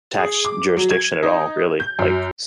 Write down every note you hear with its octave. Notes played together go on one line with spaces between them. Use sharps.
G#4
D6
F#3
G#6
D#4
G6
F#2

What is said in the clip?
tax jurisdiction at all really like